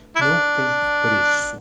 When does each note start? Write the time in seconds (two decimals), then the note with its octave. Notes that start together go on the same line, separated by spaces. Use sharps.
0.16 E4
0.21 D4